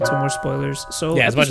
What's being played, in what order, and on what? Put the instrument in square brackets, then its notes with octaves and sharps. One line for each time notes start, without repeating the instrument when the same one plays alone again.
[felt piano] C#5 D#5 G5 B5 F#6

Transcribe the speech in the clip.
to more spoilers. So yeah, as much